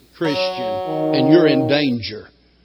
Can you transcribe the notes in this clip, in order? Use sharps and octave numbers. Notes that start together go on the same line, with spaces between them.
F#3
D#3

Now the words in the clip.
Christian and you're in danger.